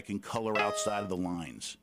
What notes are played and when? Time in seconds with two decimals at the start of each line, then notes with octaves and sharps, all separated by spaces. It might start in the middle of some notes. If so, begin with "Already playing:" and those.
0.55 G#4 D#5 E5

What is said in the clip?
can color outside of the lines.